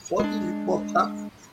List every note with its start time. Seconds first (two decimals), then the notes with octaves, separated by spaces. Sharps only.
0.20 G#3 D4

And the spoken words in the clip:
Pode botar